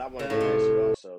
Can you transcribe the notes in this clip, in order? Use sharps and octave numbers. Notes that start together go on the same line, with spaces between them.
C#3
A2
C3